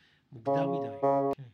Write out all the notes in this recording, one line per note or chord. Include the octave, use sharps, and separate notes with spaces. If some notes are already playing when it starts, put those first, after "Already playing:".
C#3
C#3